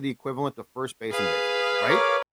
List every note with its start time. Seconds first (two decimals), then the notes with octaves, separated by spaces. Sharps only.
1.12 G#4 B4 F5
1.89 A#4 C#5 D6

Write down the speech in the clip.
the equivalent of first base in baseball, right?